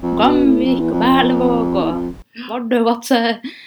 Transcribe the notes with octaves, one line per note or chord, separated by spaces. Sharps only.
F2
B2
A2
F2
E2
F2
E2
F2